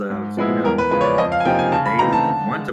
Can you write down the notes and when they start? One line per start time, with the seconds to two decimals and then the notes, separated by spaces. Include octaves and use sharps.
0.10 G#2
0.37 F3 G#3 B3 E4
0.64 E2 A#4
0.78 B4
0.91 C#3 F3 G#3 B4
1.01 C#5
1.04 D5
1.18 F2 D#5
1.32 F5
1.40 G#5
1.45 C3 F3 A#3 D#4 G5
1.59 G#5
1.72 C#3 A5
1.86 B5
1.99 E3 A3 C4 D#4 A#5
2.13 A5
2.26 D3
2.53 G#3